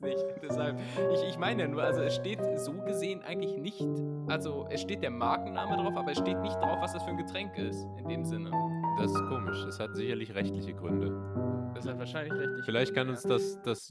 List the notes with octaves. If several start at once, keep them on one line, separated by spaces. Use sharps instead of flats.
G3 C#5
B2 D5
G3 C#5
B2
C5
B2 C#5
G3 D#5
G3
G3
D3
F#2
F#2 E5
F#2 F5
G#5
F3 G5
F#2
F#2 G#5
F#2
G2
E3
E3 A5
A#5
G2
D#6
G3 F6
G3
G2
G2
B2
B2
G3 F#6
G3
G3